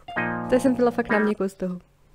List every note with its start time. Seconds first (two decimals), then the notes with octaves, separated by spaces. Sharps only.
0.08 F5
0.16 A#2 F3 A#3 D#4 D#5
1.09 G3 A#3 D#4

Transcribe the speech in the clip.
to jsem byla fakt na měko z toho.